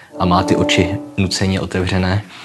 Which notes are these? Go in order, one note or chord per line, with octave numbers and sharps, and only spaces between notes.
F#2 A2 D3 D4